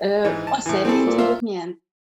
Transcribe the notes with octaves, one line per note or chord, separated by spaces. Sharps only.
G#2 E3 G#3
A5
A2 E3
C2 C4 G#4 A4
A#2
F4 C5 E5